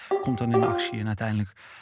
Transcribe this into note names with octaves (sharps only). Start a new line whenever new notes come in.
G4
G4
F4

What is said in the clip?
komt dan in actie. En uiteindelijk